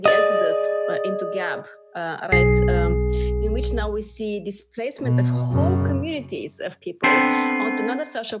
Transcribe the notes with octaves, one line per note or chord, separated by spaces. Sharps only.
G#4 D5 D#5
B1 G#4 C7
B2
F#2 C#3
B3 C4 D4 A4 C5